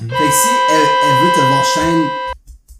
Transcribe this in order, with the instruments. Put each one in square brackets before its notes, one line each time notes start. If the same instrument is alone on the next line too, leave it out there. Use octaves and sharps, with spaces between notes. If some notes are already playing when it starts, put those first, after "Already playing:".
[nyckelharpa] C5 B5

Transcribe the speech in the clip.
Fait que si elle, elle veut te voir shine